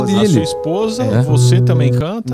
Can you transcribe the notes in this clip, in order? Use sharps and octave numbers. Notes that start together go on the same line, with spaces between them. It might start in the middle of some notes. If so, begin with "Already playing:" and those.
Already playing: G#4
B4
B4
B2
B3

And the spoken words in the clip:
A dele. sua esposa, É. você também canta?